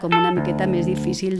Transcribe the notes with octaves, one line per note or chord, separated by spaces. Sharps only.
A4
D2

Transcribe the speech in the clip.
com una miqueta més difícil